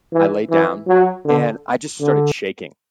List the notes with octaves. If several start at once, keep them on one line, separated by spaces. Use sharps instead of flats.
E3
E3
F#3
D3
D3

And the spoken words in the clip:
I laid down and I just started shaking